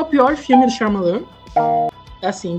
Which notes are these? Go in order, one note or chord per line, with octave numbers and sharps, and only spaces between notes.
G5
D#3 A#3 F5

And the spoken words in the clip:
o pior filme do Shyamalan. Assim,